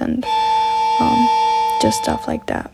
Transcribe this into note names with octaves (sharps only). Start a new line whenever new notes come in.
A#4 A5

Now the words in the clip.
and um just stuff like that